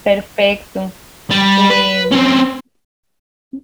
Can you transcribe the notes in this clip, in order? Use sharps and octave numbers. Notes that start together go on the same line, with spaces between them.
G3
B4
C4 C#4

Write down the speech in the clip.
Perfecto. Em,